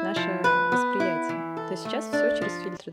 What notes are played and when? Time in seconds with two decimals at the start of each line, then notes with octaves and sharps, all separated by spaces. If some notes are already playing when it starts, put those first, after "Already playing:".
Already playing: E4
0.16 F3
0.44 B4
0.72 B3
1.00 E4
1.29 E3
1.57 A4
1.85 A3
2.13 D4
2.42 F3